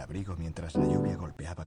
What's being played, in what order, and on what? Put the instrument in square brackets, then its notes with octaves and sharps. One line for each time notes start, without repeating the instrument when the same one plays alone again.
[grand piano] D2 D3 G3 B3